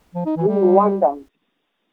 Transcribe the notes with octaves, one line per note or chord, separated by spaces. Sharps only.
F3
D#4
E3
G3